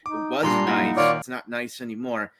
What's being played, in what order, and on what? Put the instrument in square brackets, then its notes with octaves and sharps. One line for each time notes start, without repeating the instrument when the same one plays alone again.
[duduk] D#4 [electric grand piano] D6
[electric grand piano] A#2 G3 [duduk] D4 [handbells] A#5 C6 C7
[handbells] A#3 E4 F#5 [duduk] D#4
[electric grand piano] A#2 D#3 [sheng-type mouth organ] F4 C#5 D5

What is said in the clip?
It was nice. It's not nice anymore.